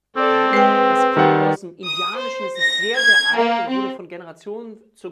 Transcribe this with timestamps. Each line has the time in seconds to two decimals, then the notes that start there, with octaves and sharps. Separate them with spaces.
0.17 C4 A4 D5
0.53 G#3 B4 G5 C7
1.17 D#3 G3 F#5
1.84 D#6
2.16 C5
2.57 A#6
2.94 G#6
3.35 A#3
3.68 C4